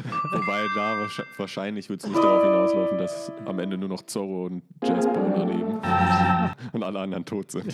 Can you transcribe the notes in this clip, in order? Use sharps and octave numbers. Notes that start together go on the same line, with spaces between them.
D6
C7
G6
E4 D5 D#5
A#3 C4 F4 G#4
F#3 G3 D4
A3
F#2 F3 G5 A5 A#5 E6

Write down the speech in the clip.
Wobei da wahrsch- wahrscheinlich wird es nicht darauf hinauslaufen, dass am Ende nur noch Zorro und Jazz Boner leben und alle anderen tot sind.